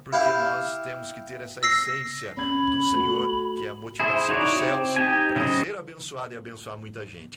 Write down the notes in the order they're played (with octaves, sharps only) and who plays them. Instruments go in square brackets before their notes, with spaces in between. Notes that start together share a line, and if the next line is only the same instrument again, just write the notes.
[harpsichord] E4 G4 F5
[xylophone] E6 A#6 C7
[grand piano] C#4 G#6 [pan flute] B5
[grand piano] A3 F#4
[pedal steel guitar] E4 G#4 C5 E5
D#4 E4 F#4 C#5 D5
C4
D#4 G4 G#5
C#3 F#3 C4 D#5